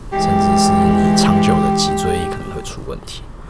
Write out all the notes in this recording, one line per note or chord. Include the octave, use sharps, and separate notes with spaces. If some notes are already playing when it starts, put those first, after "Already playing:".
E3 G#3 G4